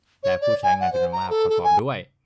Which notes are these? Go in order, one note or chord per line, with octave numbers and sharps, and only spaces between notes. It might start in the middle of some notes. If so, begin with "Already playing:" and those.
C#5
D5
G#5
F#5
C5
A#5
A4
A4
G#5